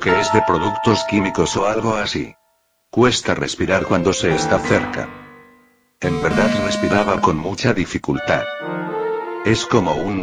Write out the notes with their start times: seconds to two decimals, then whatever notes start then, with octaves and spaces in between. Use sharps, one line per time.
0.08 E5 A5 A#5 F6
3.71 C5
4.28 D#2 D3 E3 G5
4.64 G1 B3 A#4 C6 B6
6.04 D3
6.31 G#3 A#3
6.50 G#3
8.15 D5 F#5
8.61 D#3 F3
8.90 A4 A#4
9.24 F4
9.66 B4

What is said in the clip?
que es de productos químicos o algo así. Cuesta respirar cuando se está cerca. En verdad respiraba con mucha dificultad. ¿Es como un